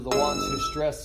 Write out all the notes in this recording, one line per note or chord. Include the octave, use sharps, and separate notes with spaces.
G1 G#3 E6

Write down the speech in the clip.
the ones who stress